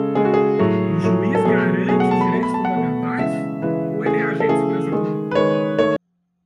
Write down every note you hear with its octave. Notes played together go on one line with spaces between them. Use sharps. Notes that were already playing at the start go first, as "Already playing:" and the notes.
Already playing: C#3 G#3 A4
C#3 G#3 G#4
F#4
G#4
A2 F#3 A3
A2 F#3 A3
A4
B2 F#3 A3 G#4
B2 F#3 A3 G#4
F#5
A5
B5
B2 A3
B5
A5
F#5
B2 A3
C#3 E3 G#3 E5
C#3 E3 G#3 B4
C#3 E3 A3 G#4
A4
C#3 E3 A3 G#4
D#3 G#3 G#4
B4
D#3 G#3 C#5
D#3 A3 C#5